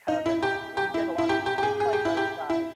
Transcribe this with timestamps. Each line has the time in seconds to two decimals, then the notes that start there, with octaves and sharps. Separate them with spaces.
0.08 D#4
0.26 E4
0.43 G4
0.77 G4
0.94 E4
1.18 E4
1.29 G4
1.46 G4
1.58 G4
1.63 G#4
1.80 G#4
1.93 G4
2.05 E4
2.17 G4
2.50 E4